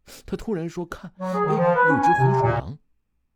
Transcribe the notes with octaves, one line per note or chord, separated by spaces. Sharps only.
F#3
G#4
D#3
F3
B4
C#4
G#5
C3
A#2